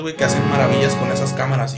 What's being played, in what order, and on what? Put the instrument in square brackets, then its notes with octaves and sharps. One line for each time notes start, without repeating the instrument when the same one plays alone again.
[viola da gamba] F#2 A2 G#4 [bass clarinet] F#3 [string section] G#3 [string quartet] C#4 F#4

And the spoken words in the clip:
güey, que hacen maravillas con esas cámaras.